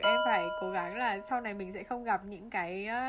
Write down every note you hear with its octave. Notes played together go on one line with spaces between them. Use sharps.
D#5 B5 F6 F#7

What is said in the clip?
Em phải cố gắng là sau này mình sẽ không gặp những cái